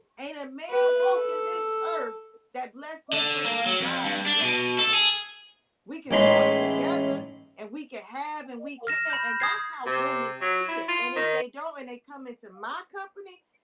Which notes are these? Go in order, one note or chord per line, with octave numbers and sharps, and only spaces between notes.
B4
A4
D3
A#3
F#3
F2
G2
D4
B2
A4
G#4
A1 A2 G#3 D#4 B5 C6
F6 A#6 E7
B5 G6
D#6 G#6 C7
C3
F#3
E4
F4
D#3